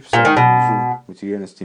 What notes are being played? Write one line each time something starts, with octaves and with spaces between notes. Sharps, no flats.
A#2
D#3
B2